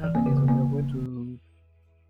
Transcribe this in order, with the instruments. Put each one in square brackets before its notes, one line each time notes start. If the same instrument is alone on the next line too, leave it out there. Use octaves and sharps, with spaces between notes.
[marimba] E3
A#3
C#3
C#3
A#3